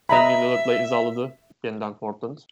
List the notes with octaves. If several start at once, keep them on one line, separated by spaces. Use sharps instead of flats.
D#5 E5 A#5 B5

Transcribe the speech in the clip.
Damian Lillard'la imzaladı yeniden Portland.